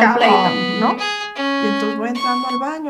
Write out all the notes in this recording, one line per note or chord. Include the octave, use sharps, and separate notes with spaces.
B3
G#4
C#4
C#6